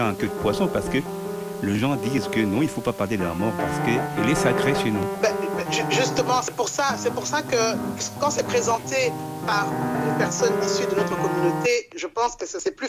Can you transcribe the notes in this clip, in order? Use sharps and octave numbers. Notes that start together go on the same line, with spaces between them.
G#3
G3
G#3
G3
F3
G3
G#3
G3
F3
G3
G#3
G3
G#3
G3
F3
F3
D3
D#3
D3
F3
G3
G#3
G3
G3
G3
G#3
G3
F3
D#3
D3
C3
G#2
B2
C3
B2
B2
G#2
G2
G#2
B2
G#2
G2
B2
C3
D#3
F3
D#3
C3
B2
B2
D3
D#3
F3
G3
G#3
G3
F3
F3
D#3
D#3